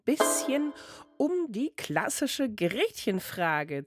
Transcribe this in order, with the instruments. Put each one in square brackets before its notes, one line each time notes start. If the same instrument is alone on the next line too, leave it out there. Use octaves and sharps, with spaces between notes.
[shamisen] D4 E4 C5